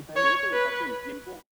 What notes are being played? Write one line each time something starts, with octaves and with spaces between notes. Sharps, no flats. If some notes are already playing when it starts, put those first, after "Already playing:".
C#5
B4